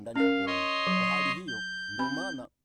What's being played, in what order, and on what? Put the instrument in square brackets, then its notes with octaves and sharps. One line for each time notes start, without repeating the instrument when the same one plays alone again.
[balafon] C#4 A#4 [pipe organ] F5
[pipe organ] C#5 D#5 C6
[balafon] F#3
[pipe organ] G6
[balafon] C4 B5